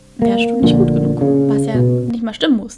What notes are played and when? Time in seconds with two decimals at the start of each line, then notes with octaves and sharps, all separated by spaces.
0.22 A#3
0.62 A#1 A#2 D3
1.21 C#3
1.74 B2